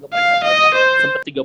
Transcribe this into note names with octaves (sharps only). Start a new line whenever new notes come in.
F5
D#5
C5